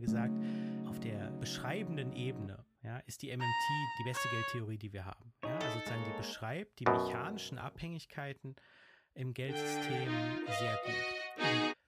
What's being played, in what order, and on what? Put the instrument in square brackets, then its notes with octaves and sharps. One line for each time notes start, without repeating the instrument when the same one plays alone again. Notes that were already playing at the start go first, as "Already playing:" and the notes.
[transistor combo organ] C#3 F#3 D#4 [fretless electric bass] A3
[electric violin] A#5
C#5
[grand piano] D#4 [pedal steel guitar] E4 G#4 C#5
[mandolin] A4
[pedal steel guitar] G#3 A#3 C#5
[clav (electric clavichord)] F#2 B2
[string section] D3 G5
D#4 F4
B4 D#5 F5
F#4 D#5
B3 D#4 F#4 G#4